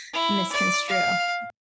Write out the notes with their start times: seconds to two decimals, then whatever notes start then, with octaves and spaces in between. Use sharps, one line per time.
0.13 E4
0.52 D5
0.88 F5